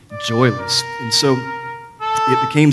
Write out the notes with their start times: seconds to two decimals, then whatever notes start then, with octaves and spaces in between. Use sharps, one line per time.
0.12 D5
0.59 A#4
2.01 A4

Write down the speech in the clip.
joyless. And so it became